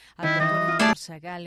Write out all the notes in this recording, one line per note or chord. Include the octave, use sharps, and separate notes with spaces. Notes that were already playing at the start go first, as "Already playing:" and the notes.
D#3 E4
E3 D#5
F4
A3 E4 G#4 D5 A5